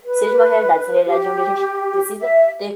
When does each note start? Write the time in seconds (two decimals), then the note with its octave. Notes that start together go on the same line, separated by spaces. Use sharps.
0.05 B4
1.07 G4
2.20 E5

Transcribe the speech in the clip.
seja uma realidade. Essa realidade onde a gente precisa ter